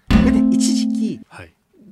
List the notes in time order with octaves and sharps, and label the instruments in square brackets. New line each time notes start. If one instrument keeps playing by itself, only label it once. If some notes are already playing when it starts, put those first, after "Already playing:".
[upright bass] A3 C4